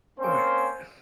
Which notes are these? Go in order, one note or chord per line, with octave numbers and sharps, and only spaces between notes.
A#3 C4 C#4 C5